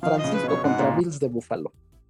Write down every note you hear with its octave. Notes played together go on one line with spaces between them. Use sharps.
F3 F5
D#5
C#3
B4
B2 C#5
G#2 F#5
A#2